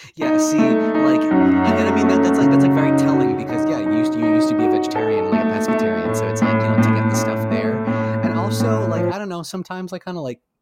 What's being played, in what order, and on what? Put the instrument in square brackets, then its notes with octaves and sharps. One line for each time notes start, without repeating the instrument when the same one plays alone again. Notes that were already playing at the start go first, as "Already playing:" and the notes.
[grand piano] D#4
A3
D#4
F#2
A3
A3
C#3
D#4
F#4
D#4
D#4
D#4
F#4
A4
A3
A3
A2
A2
A2
A2
A3
A2
A2
A2
F3